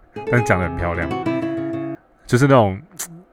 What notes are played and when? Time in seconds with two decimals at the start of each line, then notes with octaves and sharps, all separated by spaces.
0.16 C3 G#4
0.27 C3 A4
0.37 G#4
0.48 C3
0.63 C3
0.79 E3
0.95 C3
1.02 E4
1.11 E3 F#4
1.26 C3 E4
1.42 C#3 E4
1.57 C#3
1.73 C#3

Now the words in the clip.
但是讲得很漂亮，就是那种